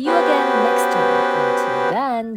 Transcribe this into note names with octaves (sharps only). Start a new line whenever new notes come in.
B3 C#4 F#4 G4 B4 C5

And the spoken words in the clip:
you again next time. Until then,